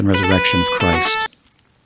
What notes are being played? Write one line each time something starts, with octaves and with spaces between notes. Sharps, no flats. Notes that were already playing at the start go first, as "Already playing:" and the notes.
B4
A4
B4
A4
F#4
A4